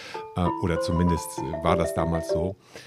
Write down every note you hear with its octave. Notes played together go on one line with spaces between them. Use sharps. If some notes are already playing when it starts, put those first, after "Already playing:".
A4 A5
E4 B5
C5 C6
C6
B5
A4 B5
A5
E4 A5
E5
G4 D5
E5
E4 E5
E5
G4 D5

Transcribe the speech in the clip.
Äh, oder zumindest äh, war das damals so.